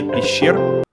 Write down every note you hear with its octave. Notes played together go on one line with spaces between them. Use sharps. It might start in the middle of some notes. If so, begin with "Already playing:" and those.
Already playing: G2 D3 G3
C5
B4
C2 C3 F3 A3 G4
C5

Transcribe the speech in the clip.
сеть пещер,